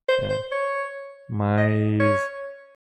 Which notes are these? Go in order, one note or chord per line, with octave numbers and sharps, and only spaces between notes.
C5
C5
C#5
D#5
C#5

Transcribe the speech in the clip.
É. Mas